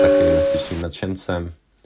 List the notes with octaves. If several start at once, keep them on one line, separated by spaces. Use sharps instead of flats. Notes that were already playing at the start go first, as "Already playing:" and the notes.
Already playing: D4 G4 C#5